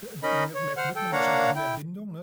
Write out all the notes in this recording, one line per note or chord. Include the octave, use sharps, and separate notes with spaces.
C#4 D#4 A#4 D#5 B5
C#5
C5 F#5 F6
A4 G5
A#3 D4 C#5 F5 F#5 A#5
E4 G5